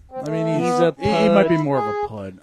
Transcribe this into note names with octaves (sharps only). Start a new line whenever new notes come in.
C4
A3
B3
C#4
G3
E4
G#4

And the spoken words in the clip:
I mean, he's, He's a he, he might be more of a pud.